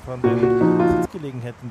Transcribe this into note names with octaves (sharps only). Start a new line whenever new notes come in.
A#2 F#4
F#4
F3 D#4
F4